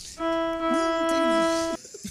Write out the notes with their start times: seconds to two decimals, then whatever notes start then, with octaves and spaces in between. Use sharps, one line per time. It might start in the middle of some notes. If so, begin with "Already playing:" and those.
0.18 E4
0.61 E4